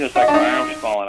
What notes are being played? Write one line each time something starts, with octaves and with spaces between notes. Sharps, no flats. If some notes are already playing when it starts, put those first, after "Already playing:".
F#4
D#5
D4
D#4